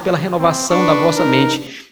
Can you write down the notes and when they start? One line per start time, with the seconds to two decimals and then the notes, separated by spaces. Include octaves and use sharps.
0.38 C4
0.69 D4 B4 C#6
1.16 D#4 A#4